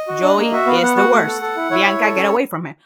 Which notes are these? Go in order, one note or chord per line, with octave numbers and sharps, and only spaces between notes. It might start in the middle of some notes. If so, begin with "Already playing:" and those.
Already playing: D#5
F#4
D4
A#3
F#4 E5
B3 F5
B3 F#5
F#4 F#5
A3
A4
A4
E4
E4 C#5
E4
A4
C#4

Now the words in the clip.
Joey is the worst. Bianca, get away from him.